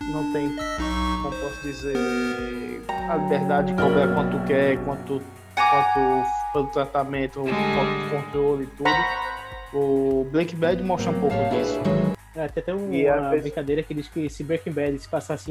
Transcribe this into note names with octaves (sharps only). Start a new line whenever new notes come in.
D4
D#5 E6 B6
B1 D#4 C#6
C5
B3 A#4
F#3 G5 A#5
A#1 B2 A#4 D5 B5
F#5 G#5 A#5 D6
D3 G3 G#3
C5 F#5 A#5 B5 C#6
B3
F#3 A#3 C4
A#2 G4 C#5 F5 A5
D4 E4 F#4 G#4 A#4 B4
D3 D#3 F#3 G#3 C#5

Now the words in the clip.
não tem, como posso dizer, a liberdade de cobrar quanto quer, quanto, quanto pelo tratamento, falta de controle e tudo. O Breaking Bad mostra um pouco disso. É, tem até um- uma vezes- brincadeira que diz que se Breaking Bad se passasse